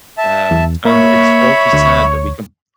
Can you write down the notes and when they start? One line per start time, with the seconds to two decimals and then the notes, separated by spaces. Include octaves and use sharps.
0.18 E5 A5
0.51 E2
0.85 A#3 C#5 E5 B5
1.73 D2